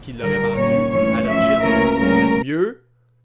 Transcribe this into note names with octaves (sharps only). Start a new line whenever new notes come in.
G2 D3 G3 A#4
A#2 G3 C#4 C#5
G2 E3 A3 C#4 C#5
C#3 F3 A3 C#4 E5
D2 C#3 E3 A#3 C#4 A#4
D2 C#3 G3 A#3 C#4 A#4